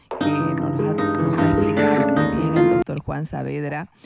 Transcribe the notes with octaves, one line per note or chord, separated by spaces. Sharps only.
G2 D#4
E3
G2
G#3
G2 D#4
E3
G2 D#4
G#3
A3 D4
C#3
D#2 D#4
E3
A3 F4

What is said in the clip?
que nos ha, nos ha, explicado muy bien el doctor Juan Saavedra,